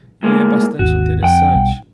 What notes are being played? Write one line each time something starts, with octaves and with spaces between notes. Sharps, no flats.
A2 G#3 A#3
G#1 D#2 F#4
F2 F#5 G5
B1 G3